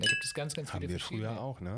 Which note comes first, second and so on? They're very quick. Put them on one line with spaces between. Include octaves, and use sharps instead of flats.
F#7 G#6 E7